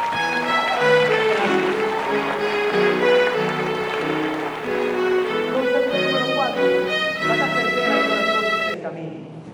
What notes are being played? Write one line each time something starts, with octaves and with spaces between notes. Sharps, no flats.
E3 B3 G#5
E5
D#3 A3 C#4 B4
A4
E3 G#3 C#4 F#4
A4
D#3 G#3 C#4 G#4
G#4
D#3 F#3 B3 G#4
B4
D#3 F#3 B3 A4
D#3 F#3 C#4
F#3 B3 G#4
F#4
E3 G#3 B3 A4
B4
D#3 F#3 A3 C#4 D#5
F#3 C#4 B4
D#5
D#3 F#3 B3 E5
E5
E3 A3 C#4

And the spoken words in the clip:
Gracias. Concepto número cuatro, vas a perder algunas cosas en el camino.